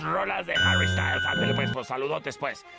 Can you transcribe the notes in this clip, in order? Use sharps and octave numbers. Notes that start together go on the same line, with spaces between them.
F#2 F#6 G6 F#7
A#2 F3 G#3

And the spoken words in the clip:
rolas de Harry Styles. Ándele pues, pues saludotes pues.